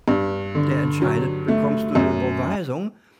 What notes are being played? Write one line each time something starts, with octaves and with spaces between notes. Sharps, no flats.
G2
D3
F#3
A3
F#2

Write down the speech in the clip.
Der entscheidet, bekommst du eine Überweisung